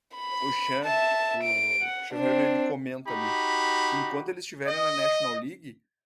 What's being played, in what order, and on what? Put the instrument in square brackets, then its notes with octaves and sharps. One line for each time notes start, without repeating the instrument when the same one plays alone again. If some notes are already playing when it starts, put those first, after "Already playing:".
[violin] B5
E5 A5
D7
F#5
C4 D4
[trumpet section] D#4 F#4 G4 B5
D#5